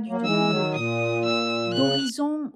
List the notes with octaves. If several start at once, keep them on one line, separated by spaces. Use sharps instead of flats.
F#3 A#3
F#3
E3 G#3 E6
D#3 F#3
A#2 D#6
E6
C#3 F#6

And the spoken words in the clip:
du tout de, d'horizon